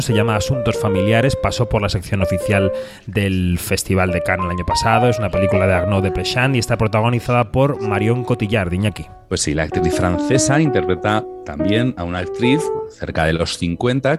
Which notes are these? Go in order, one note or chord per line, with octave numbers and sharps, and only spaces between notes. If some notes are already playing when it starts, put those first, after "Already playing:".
A#4
C5
D5
A#4
A#4
C5
D5
C5
D5
C5
D5
C6
A#5
F#5
D#5
D5
D#5
D#5
F#4
G4
F#4
F#4
D#4
D4
D#4
F#4
F#4
D#4
G4
A4
G4
A4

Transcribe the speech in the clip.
Se llama Asuntos Familiares. Pasó por la sección oficial del Festival de Cannes el año pasado. Es una película de Arnaud de Plechan y está protagonizada por Marion Cotillard, Iñaki. Pues sí, la actriz francesa interpreta también a una actriz bueno, cerca de los 50